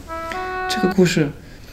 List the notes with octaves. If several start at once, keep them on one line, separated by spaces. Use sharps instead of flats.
E4
F#4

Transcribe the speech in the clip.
这个故事。